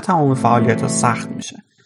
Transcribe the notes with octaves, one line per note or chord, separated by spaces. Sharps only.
A2 C3 E3 F#3 A3